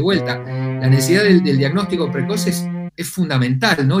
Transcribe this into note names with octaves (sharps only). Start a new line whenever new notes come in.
B2
C3
C3
F#3
F3